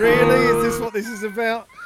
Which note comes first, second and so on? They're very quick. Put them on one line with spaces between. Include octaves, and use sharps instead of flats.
F3 D#3 A#3